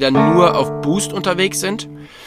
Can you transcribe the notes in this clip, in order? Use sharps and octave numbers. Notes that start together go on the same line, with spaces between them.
D3 A3 A#4